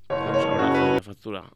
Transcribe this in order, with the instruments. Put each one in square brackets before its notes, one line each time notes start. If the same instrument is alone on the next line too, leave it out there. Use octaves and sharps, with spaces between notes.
[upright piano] F#1 [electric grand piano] C#5
[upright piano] F#1
[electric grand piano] C#5
[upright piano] F#1
[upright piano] C#3 [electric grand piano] F#4
[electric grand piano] B4